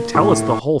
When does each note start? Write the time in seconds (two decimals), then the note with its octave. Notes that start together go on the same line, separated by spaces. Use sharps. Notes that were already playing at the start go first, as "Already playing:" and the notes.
Already playing: A#3
0.15 A2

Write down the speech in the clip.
tell us the whole